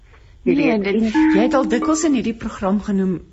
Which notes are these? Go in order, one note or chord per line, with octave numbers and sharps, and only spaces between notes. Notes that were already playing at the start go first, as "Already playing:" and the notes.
D#4
G#4